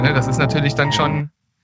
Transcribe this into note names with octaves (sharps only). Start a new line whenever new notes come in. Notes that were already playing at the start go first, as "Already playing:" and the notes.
Already playing: B1 A#2 G3 C4 D#4
B1 A2 F#3
A#5
D#3 G#3 C#4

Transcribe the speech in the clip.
Ne? Das ist natürlich dann Ja. schon